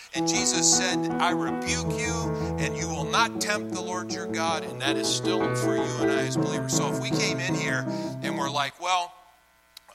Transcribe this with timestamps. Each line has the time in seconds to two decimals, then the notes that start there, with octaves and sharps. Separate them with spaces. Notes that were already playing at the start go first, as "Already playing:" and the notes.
0.15 E3
0.34 B3 F#4
0.53 E3
0.72 B3 F#4
0.91 E3
1.09 B3 F#4
1.28 E3
1.47 B3 F#4
1.66 E2
1.84 D#3 A3
2.04 E2
2.22 D#3 A3
2.40 E2
2.59 D#3 A3
2.78 E2
2.96 D#3 A3
3.16 A2
3.35 F#3 A3
3.53 A2
3.72 F#3 A3
3.91 A2
4.10 F#3 A3
4.28 A2
4.47 F#3 A3
4.66 B2
4.85 A3 E4 G4
5.04 B2
5.23 A3 E4 G4
5.40 B2
5.60 A3 E4 G4
5.78 B2
5.97 A3 E4 G4
6.17 C3
6.35 D#3 F#3 A3 C4
6.54 C3
6.72 D#3 F#3 A3 C4
6.92 C3
7.10 D#3 F#3 A3 C4
7.29 C3
7.48 D#3 F#3 A3 C4
7.67 C3
7.85 E3 G3 D#4
8.04 C3
8.22 E3 G3 D#4
8.41 C3